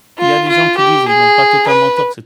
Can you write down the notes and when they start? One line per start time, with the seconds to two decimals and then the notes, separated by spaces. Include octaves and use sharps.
0.18 F4
0.48 F4
0.77 G4
1.08 G#4
1.67 B4